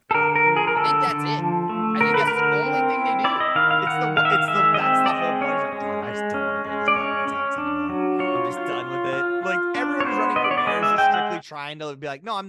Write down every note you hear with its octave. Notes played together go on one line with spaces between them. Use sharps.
A4
D3 A#4
A#4
F3
G#4
A#4
D3 A4
D3
F3
A3
D3 A#4
B4
D3 A#4
C4
E4
E4 D5
D#5
D#3 F5
F5
D#3 F#5
D#3 F5
E5
F5
G#3 E5
D#5
C4 E5
D5
G#3 D#5
C#4 C#5
G#3
G#3
C#4
G#3
D5
C#4 C#5
C#4
D4
F#3
F4 C#5
F4
F4
F4
F4
D4
C#5
B3 C5
B3 D#5
D5
C#5
D5
G#3 D#5
E5
G#3 G5
F#5